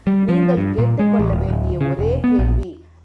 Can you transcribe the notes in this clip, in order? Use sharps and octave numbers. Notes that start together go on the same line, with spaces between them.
G3
F3
G2
A#2
G#3
A1
D#1
D1
C#3
E1
B3
A#1